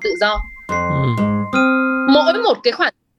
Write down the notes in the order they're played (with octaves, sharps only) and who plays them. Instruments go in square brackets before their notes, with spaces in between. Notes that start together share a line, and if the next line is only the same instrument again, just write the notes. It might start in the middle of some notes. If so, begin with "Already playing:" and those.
[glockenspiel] C7
[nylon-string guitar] F2 [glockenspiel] C6 C7
[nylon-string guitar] G#2
[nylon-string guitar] C4 [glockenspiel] D#6 F6 D#7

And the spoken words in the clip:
tự do. Ừ. mỗi một cái khoản